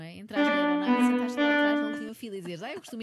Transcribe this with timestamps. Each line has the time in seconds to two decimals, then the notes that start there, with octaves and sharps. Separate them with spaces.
0.36 D4
0.87 B3
1.38 D4